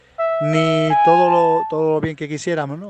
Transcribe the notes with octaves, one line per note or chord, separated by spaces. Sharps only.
E5
E5
G#5
A5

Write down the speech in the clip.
ni todo lo, todo lo bien que quisiéramos, ¿no?